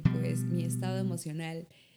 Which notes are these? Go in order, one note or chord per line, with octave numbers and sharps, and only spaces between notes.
B2 F3 G3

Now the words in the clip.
pues mi estado emocional